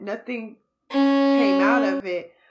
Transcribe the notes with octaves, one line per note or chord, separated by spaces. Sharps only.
C#4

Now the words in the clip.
Nothing came out of it.